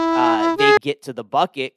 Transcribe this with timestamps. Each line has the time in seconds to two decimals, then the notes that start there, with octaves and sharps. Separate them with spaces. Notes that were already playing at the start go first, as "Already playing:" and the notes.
Already playing: E4
0.57 G#4